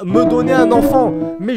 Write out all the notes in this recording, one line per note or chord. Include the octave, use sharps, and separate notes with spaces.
C3 E4
E2 D#4
E3 F4
G3 E4
F#2 C#4
D4
C#3 D#4
E3
E4